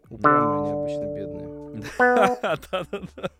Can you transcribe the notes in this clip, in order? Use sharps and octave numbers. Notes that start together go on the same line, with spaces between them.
D3
B3